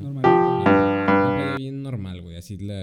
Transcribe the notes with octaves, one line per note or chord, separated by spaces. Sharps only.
F3 G4
G2
G2